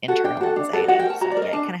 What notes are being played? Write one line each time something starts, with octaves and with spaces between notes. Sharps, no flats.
F#4 A4
D4 G5
F#4 A4
D4
F#4 A4
D#5
F#4 F#5
G5
A#4 A5
F#4 A#5
D5
A#4
D#5
D4 A5